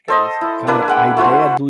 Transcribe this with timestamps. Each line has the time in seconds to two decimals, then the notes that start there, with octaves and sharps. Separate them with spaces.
0.08 A4 C5 D#5
0.41 E4
0.67 A#3 D4 E4 B4
0.88 G#3 F#5 G5
1.17 A3 E4 F#4 C5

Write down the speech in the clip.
que é isso, Robson. Cara, a ideia do